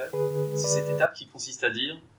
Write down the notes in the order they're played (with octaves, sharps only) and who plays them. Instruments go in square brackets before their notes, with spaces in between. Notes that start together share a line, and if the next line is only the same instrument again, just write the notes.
[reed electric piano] D3 G#4 B4
D3
G#3
D3 B4 D5